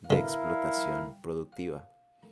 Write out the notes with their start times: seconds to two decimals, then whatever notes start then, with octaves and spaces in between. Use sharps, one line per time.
0.10 B2 D3 E4 A#4 F5